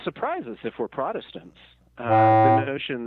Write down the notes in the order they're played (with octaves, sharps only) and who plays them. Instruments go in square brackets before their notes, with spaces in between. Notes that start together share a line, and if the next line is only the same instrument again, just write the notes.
[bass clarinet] A2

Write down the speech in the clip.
surprise us if we're Protestants. Uh, the notion